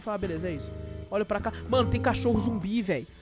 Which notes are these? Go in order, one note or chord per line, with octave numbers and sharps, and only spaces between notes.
D#2 G#2
E2
G2 C4 A#4
A#1